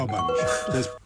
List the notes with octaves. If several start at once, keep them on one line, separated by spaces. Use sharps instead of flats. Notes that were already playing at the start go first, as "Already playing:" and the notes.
F#5
C#6
B4
D#5
D#6